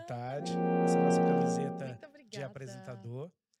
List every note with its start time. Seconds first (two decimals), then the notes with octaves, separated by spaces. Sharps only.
0.38 F3 F#3 G#3 A#3 C4 G4